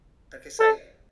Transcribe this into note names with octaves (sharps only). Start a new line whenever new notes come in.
A4